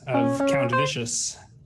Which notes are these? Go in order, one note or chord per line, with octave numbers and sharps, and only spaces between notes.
C#4
C#4
C5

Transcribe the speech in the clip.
of Count Vicious,